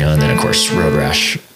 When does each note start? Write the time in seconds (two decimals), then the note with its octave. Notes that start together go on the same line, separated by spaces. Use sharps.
0.16 A3
0.67 A3